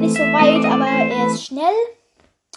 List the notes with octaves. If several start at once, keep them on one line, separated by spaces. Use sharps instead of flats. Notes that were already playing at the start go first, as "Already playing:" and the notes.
Already playing: E3 A3 C4
E5
E3 A3 C4 D#5
D5
D#5
D5
C5
B4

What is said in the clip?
nicht so weit, aber er ist schnell.